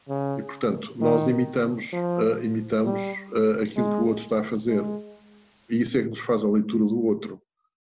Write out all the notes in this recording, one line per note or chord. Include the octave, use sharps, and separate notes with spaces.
C#3
D#3
F3
G3
G#3
G#3